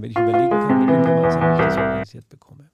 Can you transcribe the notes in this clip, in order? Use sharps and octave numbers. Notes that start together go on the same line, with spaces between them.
F4
F4
G#3
C3
E3
E3
E2
E2
C2
C2